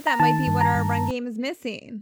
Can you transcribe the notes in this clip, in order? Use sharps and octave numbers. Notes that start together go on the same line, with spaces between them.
A#5
D#3 A5
G2
A#5
G2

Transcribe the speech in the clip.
That might be what our run game is missing.